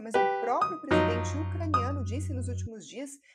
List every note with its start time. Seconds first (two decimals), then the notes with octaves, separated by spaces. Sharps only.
0.14 G4 B4
0.61 D#6
0.91 F#2 F3 F#3 D#4
1.74 D#6